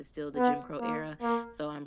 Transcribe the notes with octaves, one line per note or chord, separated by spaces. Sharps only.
B3
A#3
A#3